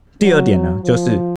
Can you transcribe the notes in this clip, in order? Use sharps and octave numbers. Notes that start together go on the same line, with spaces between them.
F#3
F3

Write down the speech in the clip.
第二点呢，就是。